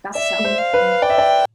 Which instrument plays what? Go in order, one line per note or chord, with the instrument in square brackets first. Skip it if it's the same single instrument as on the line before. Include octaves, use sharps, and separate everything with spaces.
[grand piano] D5 [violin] E5
[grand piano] C5
[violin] F5
[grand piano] B4
[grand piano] D5 [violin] G5
[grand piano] E5
D5